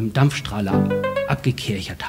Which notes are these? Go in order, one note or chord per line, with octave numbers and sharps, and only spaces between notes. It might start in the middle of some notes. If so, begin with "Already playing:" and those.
Already playing: G#2
G2 D3 G3 B3
B4
C5
C#5